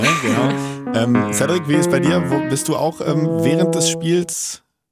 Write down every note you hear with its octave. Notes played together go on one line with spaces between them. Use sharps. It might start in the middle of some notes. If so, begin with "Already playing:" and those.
D6
C#3
B3
G#2
F3
F2
D#4
E3